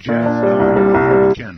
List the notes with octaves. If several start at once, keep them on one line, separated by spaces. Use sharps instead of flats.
A#2
D4
G3
C2
G3
C2
G3